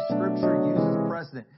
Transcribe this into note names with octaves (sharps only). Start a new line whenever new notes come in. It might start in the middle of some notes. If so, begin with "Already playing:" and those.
Already playing: D5 E5
B2 F#3 A3 D4
B2 F#3 A3 D4 C#5 D#5
C3 E3 G#3